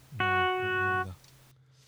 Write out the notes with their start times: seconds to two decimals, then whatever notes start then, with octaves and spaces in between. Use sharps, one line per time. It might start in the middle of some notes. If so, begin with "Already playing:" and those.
0.20 F#4